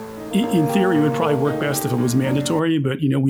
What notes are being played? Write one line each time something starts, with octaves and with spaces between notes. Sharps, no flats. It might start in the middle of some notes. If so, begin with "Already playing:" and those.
Already playing: A1 A2 A3
D#4
A#3
A1
G4
A#2
A3
D#4
G4
A#2
F#2 D4